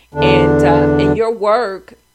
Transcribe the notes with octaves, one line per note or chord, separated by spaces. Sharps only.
E2 D3 D4